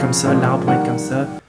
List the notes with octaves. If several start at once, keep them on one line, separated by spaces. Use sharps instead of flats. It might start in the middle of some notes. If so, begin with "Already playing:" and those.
Already playing: F2 C#3 F3 F5
A#1 A#2 F3 G#3
D#3 G3 A#3 F#5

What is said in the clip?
comme ça, l'arbre va être comme ça,